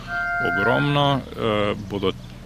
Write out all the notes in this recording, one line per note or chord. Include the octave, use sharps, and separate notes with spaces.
F5 F6 G6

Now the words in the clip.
ogromno, uh, bodo